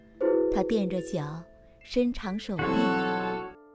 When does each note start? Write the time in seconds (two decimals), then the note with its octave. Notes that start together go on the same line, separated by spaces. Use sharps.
0.21 E4 F#4 G#4 B4 C5
2.59 B2 E3 F#3 G3 C4 F#4 A4 C#5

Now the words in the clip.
他垫着脚，伸长手臂，